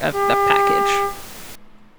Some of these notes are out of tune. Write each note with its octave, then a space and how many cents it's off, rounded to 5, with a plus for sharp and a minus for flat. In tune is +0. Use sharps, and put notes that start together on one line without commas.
G4 +35